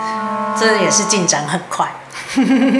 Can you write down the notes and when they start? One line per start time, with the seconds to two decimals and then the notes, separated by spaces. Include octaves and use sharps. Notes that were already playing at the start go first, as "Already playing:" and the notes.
Already playing: A3
0.14 G#3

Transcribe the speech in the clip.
真的也是进展很快，